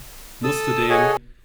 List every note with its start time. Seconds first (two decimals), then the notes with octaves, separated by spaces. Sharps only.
0.44 A4 A5 D#6 E6
0.90 G#4 A4 C#5 D#5 F#5 G#5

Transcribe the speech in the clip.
musst du denen